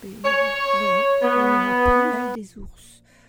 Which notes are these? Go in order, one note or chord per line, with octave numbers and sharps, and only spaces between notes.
C#5
B3